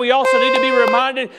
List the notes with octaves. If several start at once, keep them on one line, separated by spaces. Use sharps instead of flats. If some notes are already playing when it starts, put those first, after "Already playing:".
C5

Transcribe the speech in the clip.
we also need to be reminded